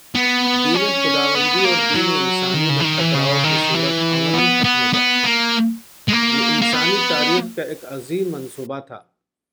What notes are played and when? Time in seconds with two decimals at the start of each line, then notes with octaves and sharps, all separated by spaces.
0.15 B3
0.75 C#4
1.35 B3
1.65 A#3
1.95 F#3
2.54 D#3
2.69 C#3
2.80 E3
2.84 D#3
2.99 E3
3.14 C#3
3.44 D#3
3.74 E3
4.34 B3
4.64 B3
4.93 B3
5.23 A#3
6.09 G#3
6.13 A#3
6.62 A#3
6.73 B3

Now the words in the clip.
دین خداوندی اور دین انسانی میں ٹکراؤ کی صورت عملاً ختم ہو جائے۔ یہ انسانی تاریخ کا ایک عظیم منصوبہ تھا۔